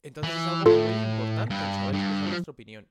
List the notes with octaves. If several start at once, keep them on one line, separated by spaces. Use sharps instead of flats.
E3
A2 F4 A4
G2
G2
F3